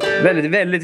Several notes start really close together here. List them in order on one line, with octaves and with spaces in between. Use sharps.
D5 G4 A4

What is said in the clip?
väldigt, väldigt